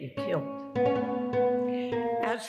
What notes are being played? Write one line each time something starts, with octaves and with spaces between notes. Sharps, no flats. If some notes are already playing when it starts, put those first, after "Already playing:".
C#4
B3
C#4
B3
B3
A#3